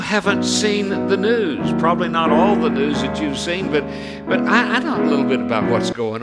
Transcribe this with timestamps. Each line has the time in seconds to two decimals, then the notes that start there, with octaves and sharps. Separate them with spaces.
0.24 G#2 F#3 B3 D#4
0.92 G#2 F#3 B3 D#4
1.58 D#2 D#3 F#3 A#3 E4
2.26 D#2 D#3 F#3 A#3 E4
2.93 D#2 C#3 G#3 C#4
3.60 D#2 C#3 G#3 C#4
4.27 C#3 G#3 B3 E4
4.94 C#3 G#3 B3 E4
5.61 A#2 F#3 C#4 E4